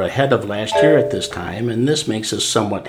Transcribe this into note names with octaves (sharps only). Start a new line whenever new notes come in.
G#4 D5 E5 A5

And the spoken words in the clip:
ahead of last year at this time, and this makes us somewhat